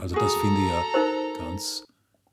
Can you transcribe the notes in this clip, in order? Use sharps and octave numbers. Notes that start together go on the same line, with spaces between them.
F#4 G#4 A4 A#5
D#4 A#4 C5